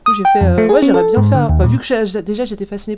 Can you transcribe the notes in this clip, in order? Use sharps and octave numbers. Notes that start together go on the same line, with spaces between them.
D#6
G5
F2
A3
G#4
C#4
A4
G#2
D3
D#2
A#2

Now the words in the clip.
coup j'ai fait, euh, ouais, j'aimerais bien faire, enfin vu que j'ai- déjà j'étais fascinée